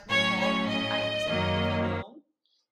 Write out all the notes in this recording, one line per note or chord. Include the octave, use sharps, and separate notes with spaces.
A2 F#3 A3 C#4 C#5
C#5
D#5
F#2 D#3 F#3 A#3